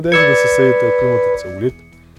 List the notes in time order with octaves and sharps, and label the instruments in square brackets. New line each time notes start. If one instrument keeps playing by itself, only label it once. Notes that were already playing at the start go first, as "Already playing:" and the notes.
[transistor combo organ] B4 [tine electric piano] D5 E6 G#6 [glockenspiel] C#7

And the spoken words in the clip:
дайте да се съдите, ако имате целулит.